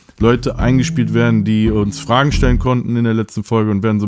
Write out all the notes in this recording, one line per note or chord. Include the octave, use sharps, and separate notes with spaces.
E1
D3 E3
D#3 C#4
E1 G3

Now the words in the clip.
Leute eingespielt werden, die uns Fragen stellen konnten in der letzten Folge und werden so